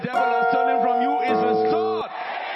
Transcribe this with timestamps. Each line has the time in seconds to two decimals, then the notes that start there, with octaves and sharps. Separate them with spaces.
0.13 A#4 F5 F#5 C#6
1.28 A2